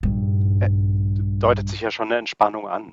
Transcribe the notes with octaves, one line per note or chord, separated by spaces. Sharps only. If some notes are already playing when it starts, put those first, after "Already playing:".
A#1 G2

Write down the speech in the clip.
äh, deutet sich ja schon eine Entspannung an.